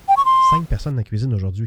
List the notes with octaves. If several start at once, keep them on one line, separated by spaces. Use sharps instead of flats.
G5
C#6
C6